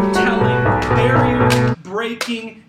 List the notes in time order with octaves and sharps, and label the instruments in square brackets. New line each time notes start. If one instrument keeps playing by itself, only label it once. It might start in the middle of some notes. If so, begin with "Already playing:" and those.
Already playing: [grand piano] F#3 A3 [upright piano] G3
[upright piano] F#4
B2
B1
B2
[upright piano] B1 [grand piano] B3
[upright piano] B2 [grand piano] A3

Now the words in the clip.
telling, barrier breaking